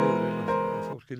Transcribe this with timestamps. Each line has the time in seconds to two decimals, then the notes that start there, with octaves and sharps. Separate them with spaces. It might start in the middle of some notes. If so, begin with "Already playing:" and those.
Already playing: E3 G#3 B3 A#4 C5
0.48 A#4 C5